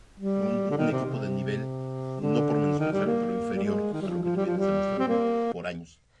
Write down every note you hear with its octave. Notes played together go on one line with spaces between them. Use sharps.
G3
D3
D#3
C3
C3
D3
D#3
G3
A#3
G3
G#3
D#3
G3
F3
F3
G3
F3
G3
C4
A#3